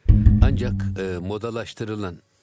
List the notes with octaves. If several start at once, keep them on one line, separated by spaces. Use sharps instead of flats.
G#2
G#2
G2